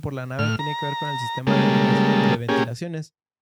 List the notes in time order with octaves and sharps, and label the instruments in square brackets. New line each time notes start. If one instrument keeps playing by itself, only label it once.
[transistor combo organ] A2 F6
A#5
C#3 G3 G#3 A#3 A4
A#3 C#4 G4 G#4